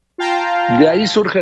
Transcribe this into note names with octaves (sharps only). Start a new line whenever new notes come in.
F4 F5 G5 A5 A#5